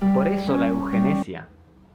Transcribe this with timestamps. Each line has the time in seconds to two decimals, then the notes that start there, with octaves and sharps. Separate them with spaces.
0.01 G3
0.47 C#4
0.92 G3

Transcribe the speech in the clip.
Por eso la eugenesia,